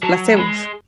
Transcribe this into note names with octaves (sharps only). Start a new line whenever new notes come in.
F#3 A5
G#3 B5